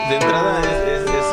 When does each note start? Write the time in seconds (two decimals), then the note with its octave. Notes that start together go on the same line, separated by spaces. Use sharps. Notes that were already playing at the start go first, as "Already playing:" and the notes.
Already playing: A3
0.21 E3
0.63 G3
1.07 D4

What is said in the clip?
de entrada es, es,